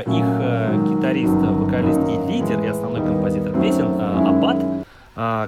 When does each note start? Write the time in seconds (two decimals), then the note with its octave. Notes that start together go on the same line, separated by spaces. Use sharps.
0.06 A#2 F#3 A3 C#4
0.64 G#2 D#3 F#3
1.23 G1 F#2 D#3 F#3
1.80 F#2 D#3 F#3 A#3 D#4
2.38 A2 E3 G#3
2.96 D#2 D#3 G3 B3 D#4
3.54 F#2 D#3 F#3 A3 C4
4.12 F#2 D#3 G#3 C#4 E4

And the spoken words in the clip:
их а, гитарист, а, вокалист и лидер, и основной композитор песен а, а,